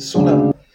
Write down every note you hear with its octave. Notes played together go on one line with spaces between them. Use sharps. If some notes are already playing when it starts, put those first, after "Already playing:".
D2 C#3 G#3 D4 G#4